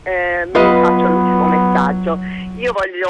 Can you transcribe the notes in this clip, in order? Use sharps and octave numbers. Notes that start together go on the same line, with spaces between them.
F#3 B3 F4 B4 D#5